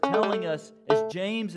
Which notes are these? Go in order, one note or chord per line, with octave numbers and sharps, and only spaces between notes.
C#4
A3
G3
A3
A3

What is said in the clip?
telling us, as James